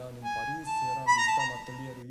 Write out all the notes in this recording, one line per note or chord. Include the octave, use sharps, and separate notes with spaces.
G#5
A5
B5
A#5
A5
A#5